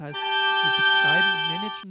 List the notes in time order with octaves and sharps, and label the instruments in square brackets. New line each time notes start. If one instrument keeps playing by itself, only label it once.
[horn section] G4 A5 [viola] G5 [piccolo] G7